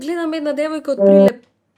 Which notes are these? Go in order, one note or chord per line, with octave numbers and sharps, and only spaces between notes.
G3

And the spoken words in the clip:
гледам една девојка од Прилеп